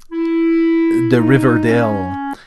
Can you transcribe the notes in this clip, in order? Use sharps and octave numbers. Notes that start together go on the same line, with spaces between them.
E4
D#4
C#4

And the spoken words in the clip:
de Riverdale